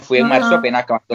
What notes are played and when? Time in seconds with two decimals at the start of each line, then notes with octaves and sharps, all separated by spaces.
0.16 A#3
0.29 C4
0.41 A#3